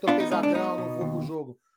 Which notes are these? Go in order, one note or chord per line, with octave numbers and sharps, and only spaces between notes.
B3 D4 F4
D#4
G#3 D#4
D4
B3 D#4
B2
D#2